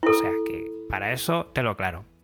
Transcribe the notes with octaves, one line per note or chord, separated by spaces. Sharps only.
E4 A4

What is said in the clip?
O sea que para eso te lo aclaro,